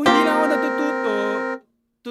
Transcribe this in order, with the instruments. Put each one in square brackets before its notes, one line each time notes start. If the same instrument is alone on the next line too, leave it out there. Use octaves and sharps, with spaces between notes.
[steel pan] A#3 F4 C5 [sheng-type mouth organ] C4 A#4 [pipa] G4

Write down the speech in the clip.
hindi lang ako natututo to